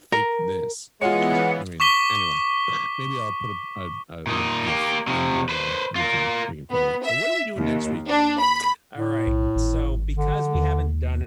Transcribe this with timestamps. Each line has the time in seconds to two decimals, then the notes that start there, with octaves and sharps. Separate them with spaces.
0.12 A#4
1.01 E3 G#3 B3 F4 C#5 F#5
1.80 C#6 D6 B6 G7
4.27 A#2 D#4
4.66 A#3 G4
5.07 C3 F3
5.49 B4 C5
5.96 F4 A#4
6.71 B3
7.04 E5
7.57 D#2
8.08 D4
8.40 B5
8.96 A2
9.27 B1
9.56 G#1
10.15 D3
10.55 D#2